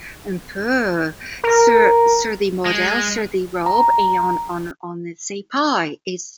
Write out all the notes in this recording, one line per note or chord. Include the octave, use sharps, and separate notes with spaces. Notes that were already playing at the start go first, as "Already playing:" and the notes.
A#4
G#3
A#5